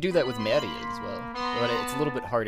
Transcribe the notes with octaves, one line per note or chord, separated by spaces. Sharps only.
B3 B5
B5
C6
A#3 B5
B3 C6
A#5
B5
A#5
A5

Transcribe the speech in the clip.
do that with Maria as well, but it's a little bit hard